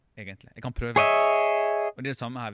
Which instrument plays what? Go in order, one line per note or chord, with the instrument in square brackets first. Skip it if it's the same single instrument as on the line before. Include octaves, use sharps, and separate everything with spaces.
[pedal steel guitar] G#4 C#5 D#5 E5